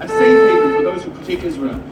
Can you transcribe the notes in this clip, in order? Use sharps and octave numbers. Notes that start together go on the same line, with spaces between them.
A4